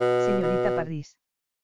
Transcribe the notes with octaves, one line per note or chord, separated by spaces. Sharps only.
B2
B2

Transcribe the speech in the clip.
señorita Parris?